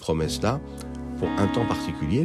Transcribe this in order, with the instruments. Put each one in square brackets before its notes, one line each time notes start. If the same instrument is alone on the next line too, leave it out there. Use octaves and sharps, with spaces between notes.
[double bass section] C#2 B3
[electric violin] C#4 D#4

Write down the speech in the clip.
promesse-là pour un temps particulier,